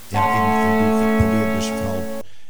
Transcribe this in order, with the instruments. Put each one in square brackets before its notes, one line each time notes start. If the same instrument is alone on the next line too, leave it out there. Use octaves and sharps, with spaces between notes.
[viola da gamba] A3 [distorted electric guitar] C#4 [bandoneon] C#5 [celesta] F#5 A5 C6